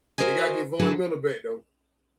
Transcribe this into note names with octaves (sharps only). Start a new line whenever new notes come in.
F#4 G#4 A#4 C5 D#5 G#5
D3 F#3 E4 F#4 G#4 A4